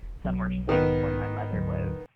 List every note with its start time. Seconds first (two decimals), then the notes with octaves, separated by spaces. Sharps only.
0.03 E1
0.25 B1 F#3
0.69 G#2 D#3 B3
1.53 D2 F#3